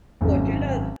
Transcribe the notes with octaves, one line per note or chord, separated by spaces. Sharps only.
G#1 F#2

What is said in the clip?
我觉得